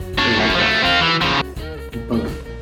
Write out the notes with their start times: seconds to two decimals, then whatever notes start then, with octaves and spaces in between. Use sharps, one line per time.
0.18 D4 C#5
0.38 F#2
0.55 F3 A3
0.83 C4 F4
1.01 E3
1.22 C#3 F3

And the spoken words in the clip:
Sí, exacto. Entonces,